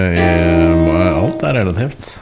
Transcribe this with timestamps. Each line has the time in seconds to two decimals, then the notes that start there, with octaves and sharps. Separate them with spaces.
0.16 D#4 E4 G4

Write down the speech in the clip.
i Alt er relativt.